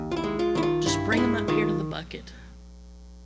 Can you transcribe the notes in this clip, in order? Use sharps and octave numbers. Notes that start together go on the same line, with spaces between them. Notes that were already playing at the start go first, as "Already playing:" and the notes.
Already playing: D#2
F4
E4
G#3
F4
D#3 E4
F4
G2 E4
D#4
G#3 E4
D#3 F4